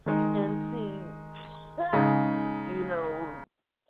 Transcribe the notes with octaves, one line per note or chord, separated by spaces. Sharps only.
D#3 G#3 D#4
C#3 G#3 D#4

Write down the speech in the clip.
And see, you know,